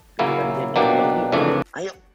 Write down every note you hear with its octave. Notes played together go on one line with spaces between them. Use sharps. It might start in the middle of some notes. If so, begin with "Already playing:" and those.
C#3 F#3 A#3 C#4 E4
B2 F#3 A#3 D4 G4
F2 C#3 E3 A3 D4